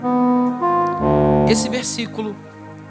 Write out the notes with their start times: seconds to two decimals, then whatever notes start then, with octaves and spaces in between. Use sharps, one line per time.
0.03 B3
0.61 F4
0.98 D2